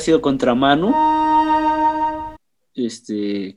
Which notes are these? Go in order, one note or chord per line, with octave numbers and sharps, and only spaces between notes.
D#4 A#5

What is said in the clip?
sido contra Manu, este,